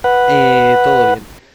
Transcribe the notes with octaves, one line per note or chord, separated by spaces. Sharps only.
B4 F#5